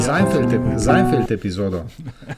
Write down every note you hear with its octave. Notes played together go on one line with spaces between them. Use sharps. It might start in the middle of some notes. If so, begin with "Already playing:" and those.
C2 C5
B2
C2
B2 F#4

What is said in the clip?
Seinfeld, ep- Seinfeld epizodo?